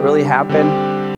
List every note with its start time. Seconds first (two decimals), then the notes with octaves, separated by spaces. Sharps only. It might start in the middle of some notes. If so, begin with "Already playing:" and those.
Already playing: D3 G3 C4 G4
0.49 D3 G3 C4 G4